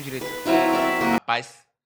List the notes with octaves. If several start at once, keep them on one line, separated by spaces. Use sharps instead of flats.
B4
F#3 C4 E4 F4
A#4 D5 E5
A#3 F#4 C6